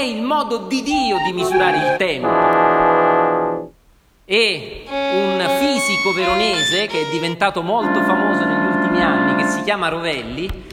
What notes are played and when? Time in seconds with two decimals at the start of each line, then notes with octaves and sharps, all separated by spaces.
0.91 G5
1.15 A#5
1.38 A3 C4 F#4
1.51 D2 G5 G#5
1.82 C5
2.22 B2 E3 F3 D4 G#4
4.89 C#4
5.44 C#4
5.77 C#6
6.21 F4
6.55 A6
6.90 A#4
7.82 F3 G3 A3 C#4 D4 F4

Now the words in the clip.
il modo di Dio di misurare il tempo. E un fisico veronese che è diventato molto famoso negli ultimi anni, che si chiama Rovelli,